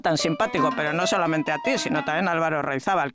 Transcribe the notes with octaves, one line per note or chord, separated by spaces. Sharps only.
D5
B3
C4
A#3
C#5
E5
E4
A#5
E5
D#4
C#4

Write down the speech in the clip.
tan simpático, pero no solamente a ti, sino también a Álvaro Reizábal.